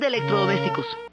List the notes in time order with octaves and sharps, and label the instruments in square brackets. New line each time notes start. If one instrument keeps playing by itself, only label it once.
[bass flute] C#3 [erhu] A#4